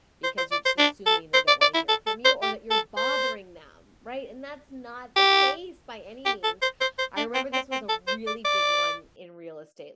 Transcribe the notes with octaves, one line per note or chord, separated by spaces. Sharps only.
C5
C5
D5
C5
D4
A4
C5
D5
D5
E4
A4
A4
C5
G4
A4
C5
G4
G4
A4
C5
C5
C5
D4
C4
C4
C4
A4
C5
D5
D5